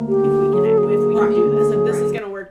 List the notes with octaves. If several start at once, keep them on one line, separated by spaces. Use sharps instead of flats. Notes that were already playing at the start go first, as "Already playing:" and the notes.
Already playing: D2 A#3
G4
D3
F#3 G#4
A4
G#4
A#3
D2
D3
F#3